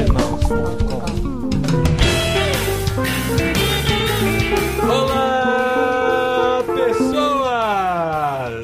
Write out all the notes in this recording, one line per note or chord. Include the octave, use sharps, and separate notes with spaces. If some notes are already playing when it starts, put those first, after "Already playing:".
Already playing: A3
D4
A3 A#4
A3
F4
C4
F4 B4
F4
G4
G4
C4 C5
C4 A#4
G4 A4
A3 G#4
A4
G#4
A3 G4
G4 G#4
G#4
A#3 A4
A#3
A#3 B4
C#4 A#4
A#4
F4 A4
F4 A#4
F4 A4
A#4
A4
C4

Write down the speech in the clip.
Irmãos.com Olá, pessoas!